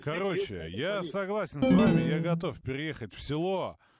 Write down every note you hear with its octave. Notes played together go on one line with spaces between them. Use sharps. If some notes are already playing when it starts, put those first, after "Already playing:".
C4
F#3
A3
E3